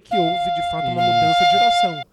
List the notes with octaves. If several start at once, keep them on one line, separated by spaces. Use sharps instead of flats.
F5
F5